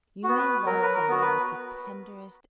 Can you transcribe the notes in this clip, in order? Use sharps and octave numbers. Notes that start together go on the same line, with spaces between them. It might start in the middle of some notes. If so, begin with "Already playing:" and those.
B3 F#4
B4
F#3 A#4
B4
A#4
B3 F#4
B4